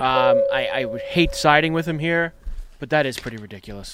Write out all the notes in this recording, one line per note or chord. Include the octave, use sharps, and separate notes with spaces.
C5 C#5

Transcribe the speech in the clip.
Um, I, I would hate siding with him here, but that is pretty ridiculous.